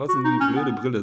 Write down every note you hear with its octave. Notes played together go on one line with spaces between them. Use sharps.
F#4
D#4
C#4
B3